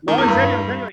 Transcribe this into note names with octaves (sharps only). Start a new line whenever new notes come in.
D#3
E2
G2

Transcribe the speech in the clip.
No, en serio, en serio.